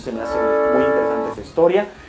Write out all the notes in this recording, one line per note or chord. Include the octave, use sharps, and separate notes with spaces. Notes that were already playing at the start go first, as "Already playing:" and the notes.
C#4 E4 A4 D5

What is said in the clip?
Se me hace muy interesante esa historia.